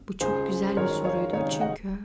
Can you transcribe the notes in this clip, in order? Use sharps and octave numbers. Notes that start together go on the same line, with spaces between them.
C#2 C#3 G#3 G#4 C5
C5
G#2 D#3 F#3 A#4 C#5
C#5 F5
C#2 C3 D#3 G#3 D#4 C#5 F5
D#5 F#5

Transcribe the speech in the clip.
Bu çok güzel bir soruydu. Çünkü